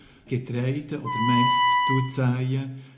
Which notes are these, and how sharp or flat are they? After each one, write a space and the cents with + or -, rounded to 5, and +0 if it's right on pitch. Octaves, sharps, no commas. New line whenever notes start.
B5 +5